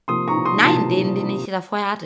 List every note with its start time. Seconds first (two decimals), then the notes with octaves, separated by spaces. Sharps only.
0.08 C3 F3 A#3 C6 D#6
0.28 A#5 C#6
0.45 C6 D#6
0.64 C3 F3 A#3 A5 C6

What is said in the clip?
Nein, den, den ich da vorher hatte.